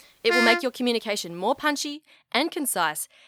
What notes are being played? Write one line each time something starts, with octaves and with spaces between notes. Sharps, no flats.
F4